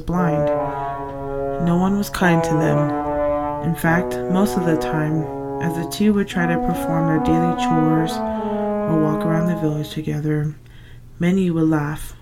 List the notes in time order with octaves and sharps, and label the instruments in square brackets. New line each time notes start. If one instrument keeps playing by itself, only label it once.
[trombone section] D3
C#3
C#3
E3
D3
D3
B2
C#3
B3
C#4
B3
B3
A3
G#3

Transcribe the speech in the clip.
blind. No one was kind to them, in fact, most of the time, as the two would try to perform their daily chores or walk around the village together, many would laugh